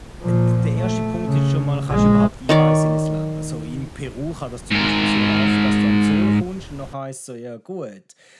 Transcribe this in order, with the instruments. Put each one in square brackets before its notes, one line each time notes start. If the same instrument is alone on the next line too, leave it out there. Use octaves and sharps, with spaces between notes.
[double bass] A#2 F3
A3
C#3
A#1 G#3
[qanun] D#3 C#5 D5
[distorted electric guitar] G#2 A#4